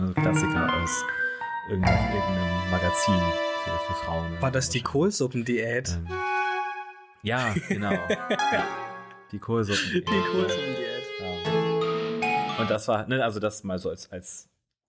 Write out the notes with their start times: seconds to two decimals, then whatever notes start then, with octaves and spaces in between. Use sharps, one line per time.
0.17 D#3
0.36 A#4
0.56 B3
0.69 C6
0.87 B4
1.09 G6
1.41 A#5
1.83 B1 A2 E4 D5 F5 B5
6.08 F#4 G#5
7.81 E3 C5
8.14 B3
8.39 C#4 G4 F5 G#5
8.59 A#2 F#3 G4 C#5
10.07 F3 A4 E5 C6 G7
10.49 G#4 C5
11.45 E3 A3
11.81 A#3 C4 D#6
12.22 C#2 D3 F#5 G#5 D#7
12.49 G3 E5 D6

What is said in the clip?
Also Klassiker aus irgendeinem Magazin für, für Frauen. War das die Kohlsuppendiät? Ähm, ja, genau. ja. Die Kohlsuppendiät. Die Kohlsuppendiät. Ja. Um, und das war, ne, also das mal so als, als,